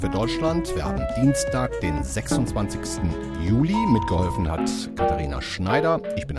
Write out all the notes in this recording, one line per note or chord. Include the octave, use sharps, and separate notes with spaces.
C#4
E4
F#4
G3
E5
C#5
A#4
D4
D2 E3 G#3 D4 E4 G#4 A5
F2 A#2 A#5 B5
A3 C4 F#4
G3 F4 A#4 D5 G5
G#4 A#4 F5 A5
A3 D5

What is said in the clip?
für Deutschland. Wir haben Dienstag, den 26. Juli. Mitgeholfen hat Katharina Schneider. Ich bin